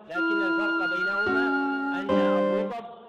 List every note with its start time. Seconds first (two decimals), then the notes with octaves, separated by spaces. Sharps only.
0.15 E4 F6
1.26 C#4 F#4
2.09 G3 D4 C5